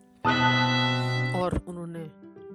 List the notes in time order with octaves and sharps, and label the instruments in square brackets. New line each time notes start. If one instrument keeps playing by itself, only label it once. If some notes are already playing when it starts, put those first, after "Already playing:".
[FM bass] B2 [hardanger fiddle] C4 E5 [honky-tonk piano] A5 D#6 F#6